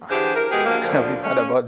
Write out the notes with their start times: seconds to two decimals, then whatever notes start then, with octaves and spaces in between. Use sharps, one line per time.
0.11 D3 E3 G4 G#4 C5
0.35 A#4
0.51 B2 G#3 B3 G4 G#4
0.66 D3 F3 F#3 A#3
0.85 D2 D3 F3
1.24 C#3 C#4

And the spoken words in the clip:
Have you heard about